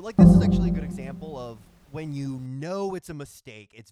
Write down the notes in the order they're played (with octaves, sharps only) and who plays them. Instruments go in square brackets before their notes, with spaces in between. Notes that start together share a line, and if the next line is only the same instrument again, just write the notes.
[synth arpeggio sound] G1 F3 G3